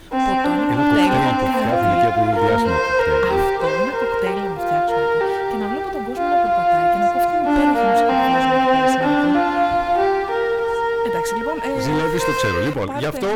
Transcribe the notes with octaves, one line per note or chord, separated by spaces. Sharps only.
C4
D4
D4
C4
F4
A#4
C5
A#4
G4
C5
A#4
G4
F4
A#4
G4
F4
F4
D4
A#3
C4
D4
F4
G4
A#4
A#4
A#4
A#4
C5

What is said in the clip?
ποτό, ένα, ένα κοκτέιλ. Ένα κοκτέιλ που κάτι. φτιάχνουν εκεί από διάσημο κοκτέιλ. Ναι. Αυτό, ένα κοκτέιλ να μου φτιάξουν εκεί και να βλέπω τον κόσμο να περπατάει και να ακούω αυτή την υπέροχη μουσική που βάζουν εκεί πέρα συνήθως. Εντάξει, λοιπόν. Ε, Ζηλεύεις, το ξέρω. Λοιπόν, γι' αυτό.